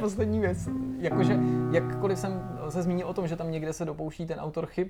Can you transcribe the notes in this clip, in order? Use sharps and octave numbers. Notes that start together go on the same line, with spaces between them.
F#2
A1
C4
B2 D#3 B3